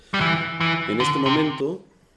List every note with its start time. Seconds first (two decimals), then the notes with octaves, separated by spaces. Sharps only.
0.14 G3
0.21 E3
0.61 E3
1.00 D3
1.26 C3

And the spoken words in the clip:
En este momento,